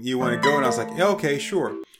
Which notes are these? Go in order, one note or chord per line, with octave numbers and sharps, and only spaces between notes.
E3 A3 A4 C5 D5
B5 A#6
A#4 F5
E4 G4